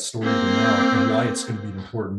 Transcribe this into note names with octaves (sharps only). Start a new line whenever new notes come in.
A#3 C4